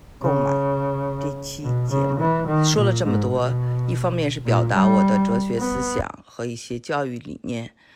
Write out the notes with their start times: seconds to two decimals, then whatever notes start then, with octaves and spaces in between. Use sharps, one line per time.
0.22 C#3
1.63 B2
1.90 C#3
2.20 E3
2.47 D#3
2.76 A#2
3.04 G#2
3.33 B2
4.45 A#2
4.74 G3
5.58 B3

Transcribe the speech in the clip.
购买这期节目。说了这么多，一方面是表达我的哲学思想和一些教育理念。